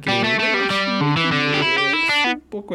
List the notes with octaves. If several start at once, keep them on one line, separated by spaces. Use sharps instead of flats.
G3
A3
A3
G3
G3
D3
E3
D3
G4
E4
G4
E4
D4
B3